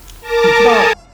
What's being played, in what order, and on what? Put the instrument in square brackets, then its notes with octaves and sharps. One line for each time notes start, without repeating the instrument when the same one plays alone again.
[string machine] A#4 A5 A#5 D6
A4 G#5 A5 D#6